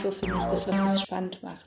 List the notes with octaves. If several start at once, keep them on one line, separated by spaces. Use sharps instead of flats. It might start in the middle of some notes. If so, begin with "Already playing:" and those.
A#1
G3